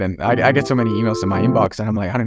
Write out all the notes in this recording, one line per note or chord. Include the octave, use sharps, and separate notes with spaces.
A2 E3 A3 C4 G4
F4 A4
C3 F3 A3 C4 F4 A4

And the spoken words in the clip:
And I, I, get so many emails in my inbox, and I'm like, I don't